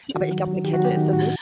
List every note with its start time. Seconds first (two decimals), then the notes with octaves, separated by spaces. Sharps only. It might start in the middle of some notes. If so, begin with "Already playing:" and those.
0.15 D#3 F#4
0.31 F#3
0.47 F#3
0.64 D#3 G4
0.74 F#4
0.80 F#3 G4
0.97 D#3
1.13 A2 F#4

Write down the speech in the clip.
Aber ich glaube, eine Kette ist das nicht.